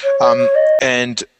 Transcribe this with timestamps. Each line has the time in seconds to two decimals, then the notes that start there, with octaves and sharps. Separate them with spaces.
0.03 C#5
0.20 C#5
0.37 C#5
0.54 D#5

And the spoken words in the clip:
um, and